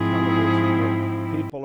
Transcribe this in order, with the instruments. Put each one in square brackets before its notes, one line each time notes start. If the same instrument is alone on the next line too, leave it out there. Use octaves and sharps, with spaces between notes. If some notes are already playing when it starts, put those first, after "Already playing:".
Already playing: [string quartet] G#2 F3 C4 E4 G#4